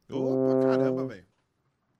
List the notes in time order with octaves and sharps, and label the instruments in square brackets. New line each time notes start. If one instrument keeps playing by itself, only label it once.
[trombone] C3